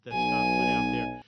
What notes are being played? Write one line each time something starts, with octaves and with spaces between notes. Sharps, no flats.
B1 G#5